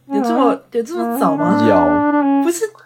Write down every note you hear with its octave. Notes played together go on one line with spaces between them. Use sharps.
C#4
A#3
C#4
A#3
C#4
D4
D4
C#4